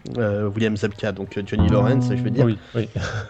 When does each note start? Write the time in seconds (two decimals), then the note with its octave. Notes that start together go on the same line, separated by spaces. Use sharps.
1.59 F2
1.70 B2
1.80 B2